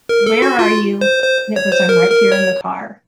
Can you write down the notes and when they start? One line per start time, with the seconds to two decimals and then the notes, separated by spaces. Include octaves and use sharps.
0.09 A#4
0.26 A4
0.42 F#4
0.59 F4
1.01 C5
1.23 C5
1.56 C#5
1.72 C5
1.89 A#4
2.11 A#4
2.32 C#5